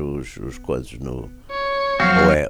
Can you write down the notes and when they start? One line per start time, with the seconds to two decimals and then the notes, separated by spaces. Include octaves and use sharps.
1.51 C#5
2.00 D#2 F3 F#3 C4 F#4 F5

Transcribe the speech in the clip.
os, os coisas no. Ou é.